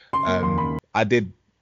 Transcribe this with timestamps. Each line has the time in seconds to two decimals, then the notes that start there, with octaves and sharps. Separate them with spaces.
0.13 C#3 C6
0.27 A#3
0.42 D#2 C6
0.57 C#3 B5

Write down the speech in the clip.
Um, I did